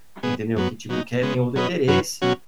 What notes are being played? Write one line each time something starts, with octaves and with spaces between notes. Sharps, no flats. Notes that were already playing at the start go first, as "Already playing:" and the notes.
B2 B3 G#4
F#2 F#3 B3
B2 F#3 D#4
C#3 G#3 B3
B2 F#3 C#4 B4 D#5
F#2 F#3 C#4 F#4 B4
B2 F#3 C#4 F#4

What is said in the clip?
Entendeu? Que, tipo, quer, tem outro interesse.